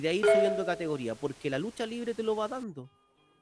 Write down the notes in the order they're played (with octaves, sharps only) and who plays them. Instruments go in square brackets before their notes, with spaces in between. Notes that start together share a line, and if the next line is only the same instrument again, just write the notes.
[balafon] G#4 E5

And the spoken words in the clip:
de ahí ir subiendo de categoría, porque la lucha libre te lo va dando.